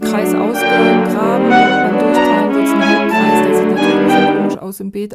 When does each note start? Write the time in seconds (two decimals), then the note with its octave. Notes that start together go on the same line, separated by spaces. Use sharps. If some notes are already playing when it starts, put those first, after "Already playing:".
Already playing: F#3 A3 D4
0.55 D3 F#3 A#3 D4 G5
1.19 D#3 G3 C4
1.51 F#5
1.84 F#3 B3 D4
2.16 A#5
2.48 G#3 C#4 E4
2.81 G#5
3.12 D3 F#3 A3 A5
3.76 D#3 G3 B3 D4 G#5
4.08 G5